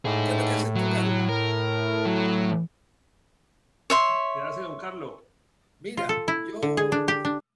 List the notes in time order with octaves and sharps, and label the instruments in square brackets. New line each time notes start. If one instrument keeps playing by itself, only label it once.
[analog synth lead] A2 [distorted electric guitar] D#4 G#4
[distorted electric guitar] F#3
A#4
F#3
[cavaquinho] C#5 E5 C6
[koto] F4
A4
E4
D3
G#4
D4
G4
D4